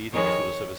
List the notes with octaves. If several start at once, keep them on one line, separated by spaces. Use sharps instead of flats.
F2 D#3 G#3 C#5